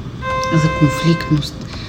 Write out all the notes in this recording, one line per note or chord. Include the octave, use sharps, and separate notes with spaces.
C5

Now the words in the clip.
за конфликтност.